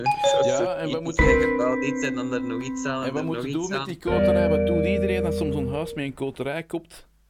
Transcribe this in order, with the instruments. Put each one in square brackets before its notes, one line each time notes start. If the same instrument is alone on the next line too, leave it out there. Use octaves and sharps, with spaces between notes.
[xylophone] G#5
C#5
[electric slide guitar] C4 B4 [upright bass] D4 [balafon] A#4 B5
[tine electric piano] G1 E2 G3 [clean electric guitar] A#4 D5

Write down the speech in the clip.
Ja, en we moeten- bouwt iets en dan er nog iets aan. En En, wat moeten doen met die koterij? Wat doet iedereen als soms zo'n huis met een koterij koopt?